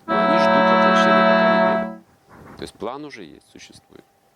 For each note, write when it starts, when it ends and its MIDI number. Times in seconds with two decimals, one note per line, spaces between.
0.09 1.97 54
0.09 1.97 57
0.09 1.97 64